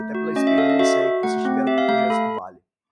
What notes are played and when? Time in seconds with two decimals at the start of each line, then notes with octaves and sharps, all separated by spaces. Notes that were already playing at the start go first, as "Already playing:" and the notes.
Already playing: A3
0.15 F#4
0.36 C#4 D#5
0.47 E5
0.58 A4 F5
0.70 D#5
0.79 F#4 E5
1.01 F#4
1.23 A3 F#5
1.45 C4
1.67 G4 E5
1.78 F5
1.89 A3 F5
2.10 A4 B5